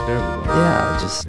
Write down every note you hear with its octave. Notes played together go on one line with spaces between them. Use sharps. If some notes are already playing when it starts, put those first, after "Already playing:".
Already playing: F4 A#4 D5
D#4 G4 A#4 D#5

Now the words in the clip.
it over, buddy. Yeah, just,